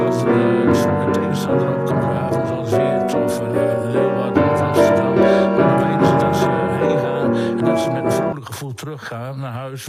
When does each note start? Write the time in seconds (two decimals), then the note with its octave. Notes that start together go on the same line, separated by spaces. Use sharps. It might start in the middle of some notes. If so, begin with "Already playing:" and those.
Already playing: B2 F#3 A#3 E4
0.26 A#2 G3 B3
0.67 G2 D3 A#3
1.07 D3 G3 A#3
1.49 C#3 F#3 A#3 C#4
1.90 F#2 C#3 E3 G3
2.31 A#3 E4 A#4
2.72 G3 B3 F#4 C#5 E5
3.13 F#3 A#3 D4 A#4
3.53 A#3 D4 G4 C#5
3.94 G3 A#3 C#4 G4
4.35 G2 D3 G3
4.76 G3 A#3 E4 A#4 D5
5.16 G3 A#3 E4 G4 C#5
5.58 C#3 E3 G3
5.99 F#2 C#3 E3 G3 A#3
6.40 F#2 E3 G3
6.81 A#3 D4 G4 B4
7.22 A#2 G3 C#4
7.62 E3 A#3 C#4 E4
8.03 B2 G3 A#3 E4 G4